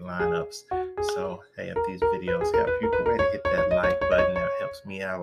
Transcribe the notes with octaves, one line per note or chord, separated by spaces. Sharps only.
G#4
F#4
G#4
A#4
A#4
B4
G#4
A#4
B4
A#4
B4
A#4
C#5
C#5
C#5
D#5
C#5
C#5
D#5
C#5
C#5